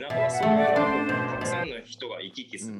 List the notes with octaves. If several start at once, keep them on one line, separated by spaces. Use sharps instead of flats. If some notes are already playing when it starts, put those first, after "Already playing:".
B2 E5
F#5
A3
D5
D4 C5
B2
B2 C5